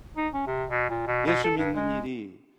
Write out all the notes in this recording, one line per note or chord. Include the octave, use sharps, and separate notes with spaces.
D#4
C#4
C3
B2
A#2
B2
B2
A4
G2
G#3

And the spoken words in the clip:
예수 믿는 일이